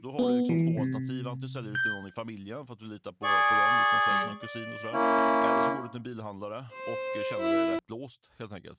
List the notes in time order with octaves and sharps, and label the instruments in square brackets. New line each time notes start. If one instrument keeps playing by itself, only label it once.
[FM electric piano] B3
E3
C3
G6
[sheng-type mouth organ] G#4 D5 C#6
D5
A#3 C#4 E4
[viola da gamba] C5
E4